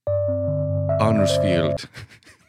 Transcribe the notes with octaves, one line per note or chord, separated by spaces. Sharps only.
G2 D5
C4
D3
G2
G2 E5
C4
D5
D3 C5
G2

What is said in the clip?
Annusfield